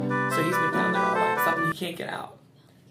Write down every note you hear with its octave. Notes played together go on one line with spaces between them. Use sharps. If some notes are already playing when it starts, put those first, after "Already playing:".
Already playing: C3 G3 B3 D4
B4 D5
C5 E5
B4 D5
F#3 A3 E4 B4 D5
G4 B4
A4 C5
B4 D5
E3 D5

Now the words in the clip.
So he's been down there all by himself and he can't get out.